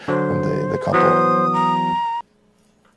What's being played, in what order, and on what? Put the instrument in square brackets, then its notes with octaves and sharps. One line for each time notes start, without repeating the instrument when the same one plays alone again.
[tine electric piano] D3 F#3 [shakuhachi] C5
[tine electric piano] E3 F#3 B3 [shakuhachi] C5 [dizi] D#6
[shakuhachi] A#5